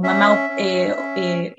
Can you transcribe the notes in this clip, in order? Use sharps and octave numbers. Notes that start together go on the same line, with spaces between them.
C#4 E5
C#4
C#4